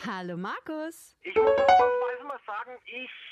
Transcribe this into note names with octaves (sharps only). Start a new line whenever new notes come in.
A4
C#5
C#5
F#5
B4